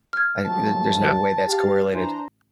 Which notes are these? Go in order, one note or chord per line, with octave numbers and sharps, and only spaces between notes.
F6 G#6
D#2 F3 F#3 A3 A5
G4 F5 A6
E3 D4 C5 A#5